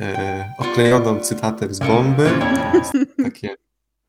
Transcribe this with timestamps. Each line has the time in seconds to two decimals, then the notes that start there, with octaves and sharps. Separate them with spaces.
0.15 G5
0.61 G3 B3 F4
1.81 C#2 A4 A#4 G#5
2.25 A#1 C#3 F3 A#3 C#4 F4
2.41 F2 E4 C#5